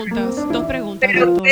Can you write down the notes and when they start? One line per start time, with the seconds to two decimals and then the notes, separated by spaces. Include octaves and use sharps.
0.11 A#3
0.24 C4
0.37 D4
0.50 E3 E4
1.14 F3 F4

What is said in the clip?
preguntas, dos preguntas, Pero, doctora.